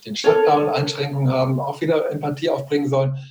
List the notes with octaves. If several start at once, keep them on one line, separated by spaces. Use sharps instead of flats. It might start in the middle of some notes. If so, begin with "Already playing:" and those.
A4 A#4 C#5